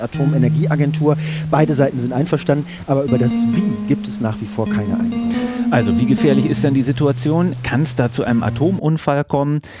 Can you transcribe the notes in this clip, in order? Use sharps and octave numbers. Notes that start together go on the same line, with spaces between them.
D#3
A#3
G#3
F#3
F3
A#3
A#3
G#3
G#3
A#3
A#3
B3
A#3
A#3
G#3
A#3
G#3
B2
A#2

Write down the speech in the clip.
Atomenergieagentur. Beide Seiten sind einverstanden, aber über das Wie gibt es nach wie vor keine Einigung. Also wie gefährlich ist denn die Situation? Kann es da zu einem Atomunfall kommen?